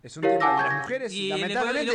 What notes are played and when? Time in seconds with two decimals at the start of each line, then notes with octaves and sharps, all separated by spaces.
0.23 E4 G4 A#4 C#5 F5
0.40 F#5 G#5 A5 D6 E6 A#6
0.58 C#6 G6 G#6
0.70 A#6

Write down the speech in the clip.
Es un tema el de las mujeres, Y lamentablemente.